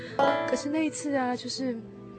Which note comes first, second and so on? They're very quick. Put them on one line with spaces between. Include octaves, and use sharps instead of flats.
C#4 E4 D4